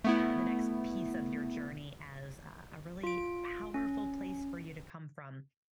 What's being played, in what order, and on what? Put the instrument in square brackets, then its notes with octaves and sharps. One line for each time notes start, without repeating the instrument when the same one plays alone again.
[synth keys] A3 B3 E4
[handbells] F4 D7
C#4